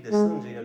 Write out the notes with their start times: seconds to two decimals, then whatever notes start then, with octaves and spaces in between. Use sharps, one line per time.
0.12 G#3